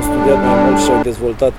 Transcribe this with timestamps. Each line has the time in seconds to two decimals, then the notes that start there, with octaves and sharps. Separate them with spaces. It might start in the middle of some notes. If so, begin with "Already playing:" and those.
Already playing: A2 D4
0.18 G3
0.41 A2 D4
0.65 A2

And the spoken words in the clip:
studiat mai mult și au dezvoltat